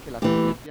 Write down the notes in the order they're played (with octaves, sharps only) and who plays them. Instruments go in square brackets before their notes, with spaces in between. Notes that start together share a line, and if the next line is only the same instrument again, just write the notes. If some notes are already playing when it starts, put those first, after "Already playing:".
[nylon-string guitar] E3 A3 G4